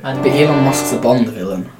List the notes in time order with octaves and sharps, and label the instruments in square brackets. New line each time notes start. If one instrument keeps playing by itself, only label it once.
[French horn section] F#2 C3 D4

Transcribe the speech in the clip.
And But Elon Musk's a Bond villain.